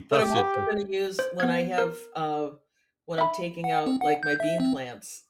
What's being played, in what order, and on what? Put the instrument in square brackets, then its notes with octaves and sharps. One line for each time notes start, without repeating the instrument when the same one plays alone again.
[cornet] G4
[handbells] C5
B3 G#6
A#4
E5 B5
[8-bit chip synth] F#5
C4
F#5
G6
E5
C4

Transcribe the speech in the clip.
But That's I'm also it. going to use when I have uh, when I'm taking out like my bean plants.